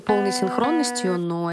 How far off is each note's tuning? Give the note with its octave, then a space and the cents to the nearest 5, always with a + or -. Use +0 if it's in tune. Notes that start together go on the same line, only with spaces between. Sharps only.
B3 +20
B3 -20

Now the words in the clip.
полной синхронностью, но